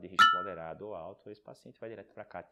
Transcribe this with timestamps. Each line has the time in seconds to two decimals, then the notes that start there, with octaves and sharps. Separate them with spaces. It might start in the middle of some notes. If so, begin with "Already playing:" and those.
0.19 E6 F6 A6 F#7